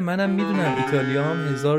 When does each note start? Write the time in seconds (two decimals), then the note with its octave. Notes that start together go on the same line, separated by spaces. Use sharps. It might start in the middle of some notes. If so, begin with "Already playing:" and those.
0.25 F3
0.38 E3
0.53 D3
0.64 C3
0.75 C3
0.86 C#3